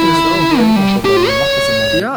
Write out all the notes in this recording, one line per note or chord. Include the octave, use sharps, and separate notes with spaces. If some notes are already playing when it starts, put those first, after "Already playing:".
Already playing: E4
A3
G3
G4
F4
C#5